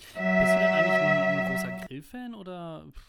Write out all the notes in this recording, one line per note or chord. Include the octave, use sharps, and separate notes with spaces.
F#3 E5